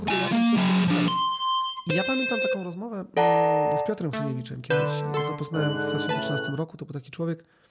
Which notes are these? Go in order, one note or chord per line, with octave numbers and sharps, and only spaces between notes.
F4 G#5
A#3
F#3 G#4
F3 D4
C6
C5
A4 D5 F#5 A5 A#5
A3
D3 B4 G6 E7
A4 C6
G#2 D3 F#6
A2 C#3 A3 B4 A5